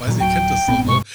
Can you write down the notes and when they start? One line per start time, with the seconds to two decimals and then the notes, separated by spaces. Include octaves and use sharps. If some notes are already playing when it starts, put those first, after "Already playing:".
0.07 A#2 F#3
0.20 D1 F#3 G5
0.68 A#1 B3 C4
0.88 G2 B2 G#3 C#6